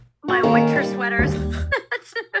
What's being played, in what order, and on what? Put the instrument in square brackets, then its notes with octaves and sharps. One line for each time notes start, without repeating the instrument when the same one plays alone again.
[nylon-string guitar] F#4
D#3 A#3 C#4
G3
[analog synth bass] D#2